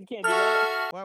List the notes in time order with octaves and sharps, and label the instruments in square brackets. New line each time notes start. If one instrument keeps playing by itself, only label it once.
[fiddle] F#4 E5 [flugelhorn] A4 [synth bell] F6